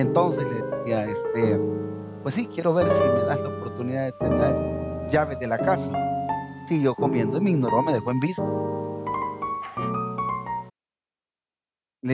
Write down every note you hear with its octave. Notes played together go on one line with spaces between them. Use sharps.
C3 D#3 G#3 A4
C5
B4
C5
C#5
C5
A#4
A4
A#4
G#2 D#3 F#3 A3 A4
G2 E3 G#3 D5
C#5
D5
E2 C3 D#3 F#3 A3 D#5
D5
D#5
F2 C#3 F#3 E5
F5
A5
C3 E3 G#3
A#5
G#2 D#3 G3 A#3
B5
C6
B5
C#6
B2 F#3 A3 D6
D#6
C#6
C6
A#5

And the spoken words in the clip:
entonces le decía, este, pues sí, quiero ver si me das la oportunidad de tener llaves de la casa. Siguió comiendo y me ignoró, me dejó en visto. Le